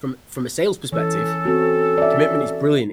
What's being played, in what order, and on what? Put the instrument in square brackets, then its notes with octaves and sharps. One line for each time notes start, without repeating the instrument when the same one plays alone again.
[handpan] E3 [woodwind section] C#4 A4
[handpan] C4 F#4
D5 E5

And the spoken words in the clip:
from from a sales perspective, commitment is brilliant.